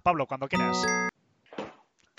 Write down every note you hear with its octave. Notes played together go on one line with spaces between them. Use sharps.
F#3 B3 A#5 D#6 B6
A4 G#6 C7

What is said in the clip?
Pablo, cuando quieras.